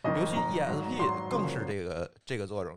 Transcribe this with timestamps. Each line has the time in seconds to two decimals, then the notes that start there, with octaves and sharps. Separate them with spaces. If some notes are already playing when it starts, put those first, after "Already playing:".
0.04 F#1 F2 D#3 D#5
0.36 F#1 F2 D#3 A#5
0.68 G#1 G#2 F#3
0.99 G#1 G#2 F#3 C6
1.31 G#1 F#2 C#3 F3 A#3 C6